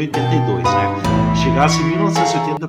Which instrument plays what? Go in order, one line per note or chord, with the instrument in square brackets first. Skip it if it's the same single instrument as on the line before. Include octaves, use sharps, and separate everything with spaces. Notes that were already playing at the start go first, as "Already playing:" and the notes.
[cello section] B2 [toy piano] A#4 [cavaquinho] G5 A5
[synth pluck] G2 B4 D#6 [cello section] D#4 [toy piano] G4 F5 B5
[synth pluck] B1 E2 A2 [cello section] E3 [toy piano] C#5 [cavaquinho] B5
[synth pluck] C#6
[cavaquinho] G#4 C#5 A#5 [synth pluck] A4 [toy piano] F5 G#5